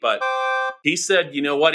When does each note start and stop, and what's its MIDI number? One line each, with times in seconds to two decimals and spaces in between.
0.21 0.69 72
0.21 0.69 79
0.21 0.69 86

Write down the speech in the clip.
But he said, you know what?